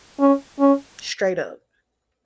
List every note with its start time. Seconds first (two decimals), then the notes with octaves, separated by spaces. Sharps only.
0.20 C#4
0.60 C#4